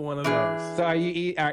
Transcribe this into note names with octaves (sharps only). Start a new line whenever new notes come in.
E3 D4 G#4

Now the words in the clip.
one of those. So are you are